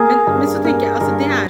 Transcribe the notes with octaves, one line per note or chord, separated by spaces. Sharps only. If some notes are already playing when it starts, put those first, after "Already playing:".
Already playing: A#3 G#4 A#4
G2
A#3 A#4
G2 A#4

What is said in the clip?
men, men så tenker jeg, altså det er